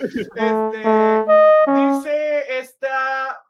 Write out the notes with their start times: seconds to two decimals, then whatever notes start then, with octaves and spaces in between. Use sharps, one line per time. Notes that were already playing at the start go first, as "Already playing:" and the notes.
0.39 A3
0.85 A3
1.28 D#5
1.67 C#4